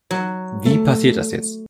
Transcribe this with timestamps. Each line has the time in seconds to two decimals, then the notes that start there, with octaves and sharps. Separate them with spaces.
0.11 F#3
0.66 A3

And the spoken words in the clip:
Wie passiert das jetzt?